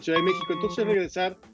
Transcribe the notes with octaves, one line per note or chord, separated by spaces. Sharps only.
F3 C#6
D6
C#6
F3
F3